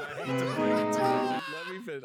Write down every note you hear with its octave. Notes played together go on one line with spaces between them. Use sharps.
C3 C4 B4
A2 G#3 B3 D#4
B2 C4 G4